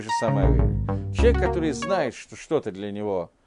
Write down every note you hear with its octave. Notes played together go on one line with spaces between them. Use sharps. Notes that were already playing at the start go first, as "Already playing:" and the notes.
A#5
C#3
A#1
G#1
G2
C#2
F#4
A#3
C#5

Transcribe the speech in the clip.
же самой вере. Человек, который знает, что что-то для него